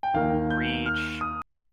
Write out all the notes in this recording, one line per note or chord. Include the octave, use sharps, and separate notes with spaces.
G5
D#2 D#3 A#3 F5
G6
F6
D#6